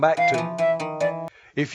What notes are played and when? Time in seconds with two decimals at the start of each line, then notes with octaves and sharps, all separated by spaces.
0.17 E3 F5
0.34 E3 F3
0.58 E3 E5
0.80 D#3
1.00 E3 D5